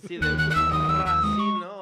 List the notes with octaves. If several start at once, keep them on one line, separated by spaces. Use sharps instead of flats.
D#2 F#6
D#3 F#6
F#6
D#2 E6
D#3 D#6
D#2 E6
D#2 E6
G#3 D#6
C#6